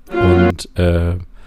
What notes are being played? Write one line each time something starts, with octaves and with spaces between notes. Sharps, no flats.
F#3 A#3 C#4 F4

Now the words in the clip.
Und äh,